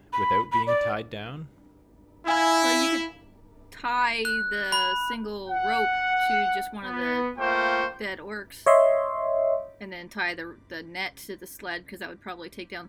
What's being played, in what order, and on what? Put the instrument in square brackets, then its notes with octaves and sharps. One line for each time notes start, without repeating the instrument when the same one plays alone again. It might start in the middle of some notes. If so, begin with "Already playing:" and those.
[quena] B5
B5
D5
[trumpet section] E4 [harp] F5 G#5 E6
[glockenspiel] F#6
B5
[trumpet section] F#5
B3
A3 A#3 F4 C5 G5 C#6
[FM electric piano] C#5 D#5 E5 C6